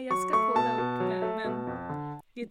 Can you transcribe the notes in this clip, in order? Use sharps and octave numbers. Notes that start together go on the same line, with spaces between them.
F#3 C#6
A3 C#6
B2 A5
B2
F#3
A3
B2
F2
D3